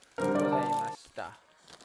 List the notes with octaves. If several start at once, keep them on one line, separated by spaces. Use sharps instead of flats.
D3 G3 C4 A#4
D5
A5